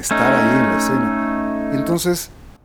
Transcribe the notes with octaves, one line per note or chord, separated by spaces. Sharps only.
A3 C#4 D#4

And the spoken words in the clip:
estar ahí en la escena. Y entonces